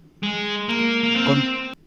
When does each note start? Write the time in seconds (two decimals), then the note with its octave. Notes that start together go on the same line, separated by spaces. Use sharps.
0.23 G#3
0.69 A#3
1.03 A#3
1.14 C4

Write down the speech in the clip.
con